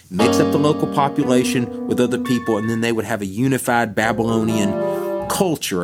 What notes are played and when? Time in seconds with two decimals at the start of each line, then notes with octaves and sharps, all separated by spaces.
0.19 G2 G3 A#3 C#4 D#4
1.22 B3
2.25 C#6 A6
4.03 B1 B2 C5
4.29 A#2 E3 F4 G#4
4.47 G3 A3
4.80 G#4
5.19 C2 A2 F3 G#5